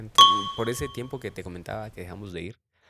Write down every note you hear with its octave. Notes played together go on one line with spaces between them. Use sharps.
C#6 G7